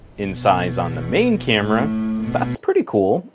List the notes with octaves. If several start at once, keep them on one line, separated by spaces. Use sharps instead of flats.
B2
A2
B2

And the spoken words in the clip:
in size on the main camera, that's pretty cool.